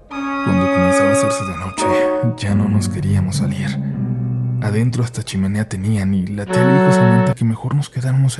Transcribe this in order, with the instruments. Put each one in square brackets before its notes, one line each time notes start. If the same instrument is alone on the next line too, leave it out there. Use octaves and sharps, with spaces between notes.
[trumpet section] C#4 [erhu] D#6
[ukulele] D#4 F#4 C#5
[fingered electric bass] G2 A#2 F#3
G1
C#3 G3 G#3
B1 B2 G3
[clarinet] F#3 [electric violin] F#4 A4